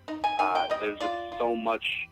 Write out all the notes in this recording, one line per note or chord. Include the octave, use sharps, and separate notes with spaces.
D#4
G#5
D#3 G#5
G5
G3 D#5
F4 D5
F4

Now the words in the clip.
uh, there's just so much.